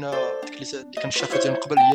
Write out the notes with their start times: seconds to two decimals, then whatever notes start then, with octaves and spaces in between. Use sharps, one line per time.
0.12 A4 C5 D5
0.42 D4
0.97 D#5
1.16 F4 B4
1.30 E4 F4 C5 C#5
1.77 G5 A5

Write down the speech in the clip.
ديك اللي كان الشافة ديال قبل هي